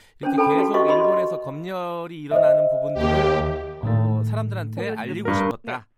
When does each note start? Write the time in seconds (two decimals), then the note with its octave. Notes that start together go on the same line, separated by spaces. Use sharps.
0.23 C#4 D4 C5
0.38 A4 G5 A5 B5
0.59 F#4 G4
0.74 F#4 C5 D#5 E5 C#6
0.88 D#5 B5 C6
1.04 D#5
2.31 C5 D#5 E5
2.94 D#2 G4
3.83 A2 D#3 A3
5.25 G2 A#4